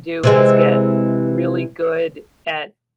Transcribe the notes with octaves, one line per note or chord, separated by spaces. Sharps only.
C3 E3 G#3